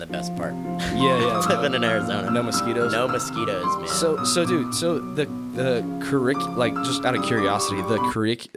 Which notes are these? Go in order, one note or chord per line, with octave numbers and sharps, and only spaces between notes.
F3
C3
F3
F3
C6
C#6
F3 D6
D#6
A#2 E6
F3
F6
A#2
C3 E6
G3 E6
D#3 F6
C3 E6
D#3 D6
G3 C6
F#3 E6
B2 D#6
B2 D6
B2
F#3
B2
F3
C#3
C#3
F3 D6
C#3
E6
C#3
G3 D#6
D6
G3
C#6
G3
C#6
B2 B5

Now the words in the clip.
the best part. yeah, yeah, no, Living in Arizona, no mosquitoes. no mosquitoes, man. So, so, dude, so the the curric like just out of curiosity, the curric